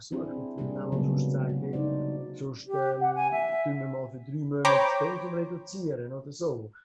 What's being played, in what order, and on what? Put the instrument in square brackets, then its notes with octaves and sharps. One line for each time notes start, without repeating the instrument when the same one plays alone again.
[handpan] C4 D4 E4 G#4
C3 G3 A#3 D4 G4 G#4
C#3 F#3 G#3 A#3 B3
F#4
D4 D#4 C5 D5
[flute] G4
F#5
G#5
E5
[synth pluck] C5 C#5 G5 A#5 B5 D6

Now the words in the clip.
sucht und vielleicht auch mal sonst sagt, hey, sonst ähm, tun wir mal für drei Monate das Pensum reduzieren oder so.